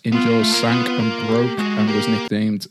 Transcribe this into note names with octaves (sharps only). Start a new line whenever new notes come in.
B3 F4
A#3
A3
A#3
B3
A#3 F4
G4
G#3 F#4
A#3 G4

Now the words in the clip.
in Jaws sank and broke and was nicknamed